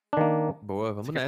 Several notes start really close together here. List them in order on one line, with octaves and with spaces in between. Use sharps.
D4 D#3 A#3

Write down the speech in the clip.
Boa, vamos você nessa.